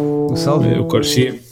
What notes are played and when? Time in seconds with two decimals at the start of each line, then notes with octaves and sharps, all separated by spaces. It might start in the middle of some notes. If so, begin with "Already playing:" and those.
Already playing: D3
0.30 E3
0.95 D3